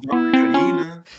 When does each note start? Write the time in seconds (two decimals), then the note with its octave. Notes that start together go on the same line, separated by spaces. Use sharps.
0.12 B3 E4
0.33 C4
0.54 C#4 F4